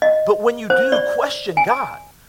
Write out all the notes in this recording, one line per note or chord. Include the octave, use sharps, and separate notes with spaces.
D#5
C5
D5
G#5